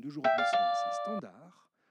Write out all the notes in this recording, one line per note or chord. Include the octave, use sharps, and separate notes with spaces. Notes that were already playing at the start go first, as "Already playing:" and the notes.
E5 G5
D5 F5
D5 F5